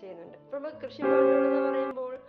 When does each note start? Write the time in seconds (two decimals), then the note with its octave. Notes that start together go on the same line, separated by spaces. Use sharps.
1.02 C#4 G4 C5